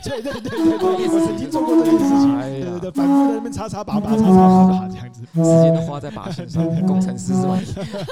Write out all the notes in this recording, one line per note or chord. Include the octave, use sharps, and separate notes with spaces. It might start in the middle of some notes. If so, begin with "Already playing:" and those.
E4
F#4
E4
D#4
E4
E4
C#4
C#4
G#3
A3
F#3
E3
E3
F#3
F#3